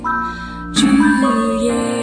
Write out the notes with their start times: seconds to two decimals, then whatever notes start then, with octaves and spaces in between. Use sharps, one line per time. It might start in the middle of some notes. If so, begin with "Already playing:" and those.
0.04 B5 E6 G6
0.76 G#3 A3 C#4 D4
1.00 B5 G6 A6
1.23 C#5 C#6 D#6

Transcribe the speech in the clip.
主耶